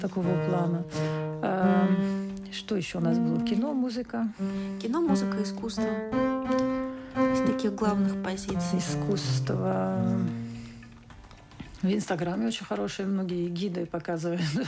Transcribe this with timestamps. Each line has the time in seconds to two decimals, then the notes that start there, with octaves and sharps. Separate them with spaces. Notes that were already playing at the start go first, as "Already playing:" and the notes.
0.24 D#3
0.93 D#3
1.62 G3
3.01 A#3
4.39 G3
5.08 G3
5.77 A3
6.12 C4
6.46 C4
7.16 C4
7.84 G3
8.54 F3
8.87 D3
9.23 C3
9.91 A#2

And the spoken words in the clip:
такого плана. Эм, что еще у нас было? Кино, музыка. Кино, музыка, искусство. Из таких главных позиций. Искусство. В Инстаграме очень хорошие многие гиды показывают